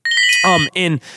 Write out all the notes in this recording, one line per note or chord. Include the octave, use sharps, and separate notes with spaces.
A#6
G7
B6
F#7
D#7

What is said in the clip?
um, in